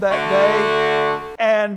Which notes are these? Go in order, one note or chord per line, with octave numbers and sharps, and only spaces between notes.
D3 A3 F#4